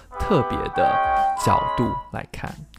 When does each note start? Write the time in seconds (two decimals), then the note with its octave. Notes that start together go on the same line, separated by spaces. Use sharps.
0.11 B3 E4 G4
0.73 G#3 C#4 F#4 G5
1.36 G#3 C#4 F4 B5